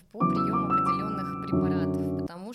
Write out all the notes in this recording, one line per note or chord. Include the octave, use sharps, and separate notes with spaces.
E2 C#3 F#3 B3 E4 D6
E6
D6
E6
D6
F#2 D3 F#3